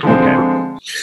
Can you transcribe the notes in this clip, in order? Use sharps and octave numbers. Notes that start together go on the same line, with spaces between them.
D3 F3 G#3 C4